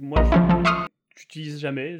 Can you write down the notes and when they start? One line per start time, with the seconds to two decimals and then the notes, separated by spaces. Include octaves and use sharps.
0.16 A#1 D#5 A#5
0.32 F3 C#4 E4
0.49 F3 A4
0.65 E5 C6 C#6 D#6 F6